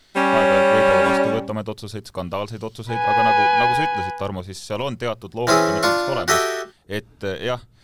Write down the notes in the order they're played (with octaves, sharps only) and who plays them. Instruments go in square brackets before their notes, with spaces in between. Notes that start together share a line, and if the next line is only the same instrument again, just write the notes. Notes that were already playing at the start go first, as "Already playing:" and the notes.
[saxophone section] G3 C#4
[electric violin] B4 G#5
[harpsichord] E3 C4 C#4 E4 G#4
D4 F4 C#6
F#4 G4 A4 D#5 E5 G5